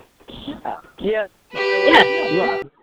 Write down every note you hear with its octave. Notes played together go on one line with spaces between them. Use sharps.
G4 B4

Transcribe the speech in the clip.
Yes, I was. Yes. Yeah,